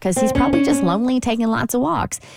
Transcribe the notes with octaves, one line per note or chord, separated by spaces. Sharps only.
C4
C#4
C#4
C#4